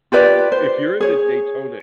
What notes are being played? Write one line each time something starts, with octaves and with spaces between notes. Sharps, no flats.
F4 G4 B4 D5
C5
G#4 C#5